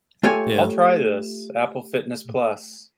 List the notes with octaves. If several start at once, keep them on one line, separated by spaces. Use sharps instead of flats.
A3 F4 G4 A4 C#5 G#5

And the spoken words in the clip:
Yeah. I'll try this Apple Fitness Plus.